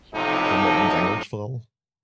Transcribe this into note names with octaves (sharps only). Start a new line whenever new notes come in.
B1 A2 C3 F3 D#4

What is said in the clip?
Voor mij in het Engels vooral.